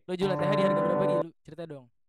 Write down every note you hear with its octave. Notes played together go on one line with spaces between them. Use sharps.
D3
D3
G3
B3
D3